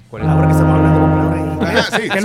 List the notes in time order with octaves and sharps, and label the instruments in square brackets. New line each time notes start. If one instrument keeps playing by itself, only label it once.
[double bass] F2 D#3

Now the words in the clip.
¿cuál es? Ahora que estamos hablando con palabras en inglés, Ajá, sí, que sí.